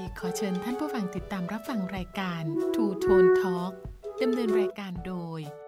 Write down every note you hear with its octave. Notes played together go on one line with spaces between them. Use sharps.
A4
G#4
E4
F#4
E4
G#4
F#4
G#4
A4
G#4
F#4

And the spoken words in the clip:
ขอเชิญท่านผู้ฟังติดตามรับฟังรายการ Two Tone Talk ดำเนินรายการโดย